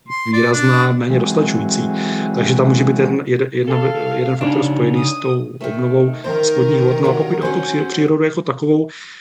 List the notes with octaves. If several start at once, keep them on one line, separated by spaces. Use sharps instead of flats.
C6
D5
D4
E3 F#3 G#3 C4
A4 F5 G#5 A5
C#3 D4 D#4 C#5
D#6
D#3 A3
D#3 A#4 C5
C3 F#3
F#3 C#4 C5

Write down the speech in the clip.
výrazná, méně dostačující. Takže tam může být jeden, jeden faktor spojený s tou obnovou spodních vod. No a pokud jde o tu přírodu jako takovou,